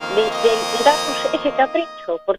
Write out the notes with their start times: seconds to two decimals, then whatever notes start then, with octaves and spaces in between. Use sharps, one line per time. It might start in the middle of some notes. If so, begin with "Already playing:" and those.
Already playing: F2 D#3 A#3 F5
0.32 D#5
1.54 D#5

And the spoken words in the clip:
De, de darnos ese capricho, ¿por